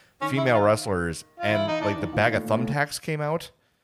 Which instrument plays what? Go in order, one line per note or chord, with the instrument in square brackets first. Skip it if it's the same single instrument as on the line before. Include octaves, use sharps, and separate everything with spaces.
[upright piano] D#3 [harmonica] C#4
[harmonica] E4
F4
F4
[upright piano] E3 [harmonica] E4
[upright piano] E3 [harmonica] D#4
[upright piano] E3 [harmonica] D4
[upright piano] D#3
A#2
A2
A2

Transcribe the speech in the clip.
female wrestlers, and like the bag of thumbtacks came out,